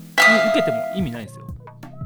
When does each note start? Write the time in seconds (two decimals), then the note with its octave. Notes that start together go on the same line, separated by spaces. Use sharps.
0.18 E5 F5 D#6